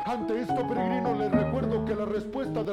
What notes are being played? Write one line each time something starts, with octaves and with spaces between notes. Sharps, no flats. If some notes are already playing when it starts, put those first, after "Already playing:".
Already playing: G#5
E4
C#3 F#5
G#5
F#3 F#5
G#5
C#3 F#5
F#5
D#2 D#5
A3
A3
G#3
D#3